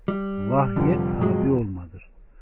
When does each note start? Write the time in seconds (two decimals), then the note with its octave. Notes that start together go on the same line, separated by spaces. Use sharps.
0.08 G3
0.76 F1 F2 D3 F3
1.22 F#3 G#3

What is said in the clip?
vahye tabi olmadır.